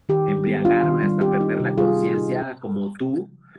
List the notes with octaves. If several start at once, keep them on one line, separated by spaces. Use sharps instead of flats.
D#3 G4
G3
B3
D4 F4
D#3
G3
C4 G4
D#4
C3
G3 F4 G#4
C4
D#4